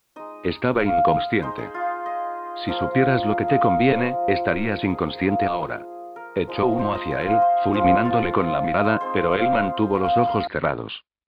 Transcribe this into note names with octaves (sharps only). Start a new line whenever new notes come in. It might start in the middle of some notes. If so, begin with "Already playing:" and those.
G#3 D#4 D#5
F5
G#3 D#4 C5
G#4
F4
D#5
F3 A#3 F4 F5
F5
D#5
A#4
F3 G#3 D#4
G#4
A#3 F4
A#4
F3 G#3 D#4
C5
D#5
G#5
F5
D#5
C5
F3 G#3 C4 F4
F4
C5
G#3 C4 D#4 C5
F5
F5
F5
D#5
A#3 D#4 F5